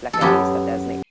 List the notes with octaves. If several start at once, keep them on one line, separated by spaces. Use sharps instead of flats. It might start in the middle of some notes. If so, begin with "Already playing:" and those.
A4
F#2 F#3 B3 G4